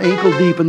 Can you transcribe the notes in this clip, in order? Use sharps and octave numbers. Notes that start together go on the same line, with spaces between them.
B4
G#4
F#4
A4
C5